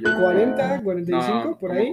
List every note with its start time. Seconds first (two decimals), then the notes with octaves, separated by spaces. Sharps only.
0.05 A3 F#6
0.34 C4 D#4 F#4
0.61 F#3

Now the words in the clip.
Yo creo que- 40, 45, No, por como- ahí.